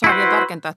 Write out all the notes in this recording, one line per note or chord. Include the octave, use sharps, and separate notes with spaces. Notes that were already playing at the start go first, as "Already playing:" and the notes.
E4 F#4 B4 C5